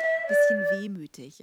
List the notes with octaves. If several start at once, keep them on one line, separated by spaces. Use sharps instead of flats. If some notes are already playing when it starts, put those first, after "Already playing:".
Already playing: E5
D5